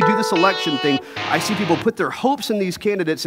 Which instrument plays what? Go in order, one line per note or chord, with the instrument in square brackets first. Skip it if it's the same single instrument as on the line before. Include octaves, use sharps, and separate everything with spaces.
[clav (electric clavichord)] A4 B4
[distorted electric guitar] F#4
G#2 F3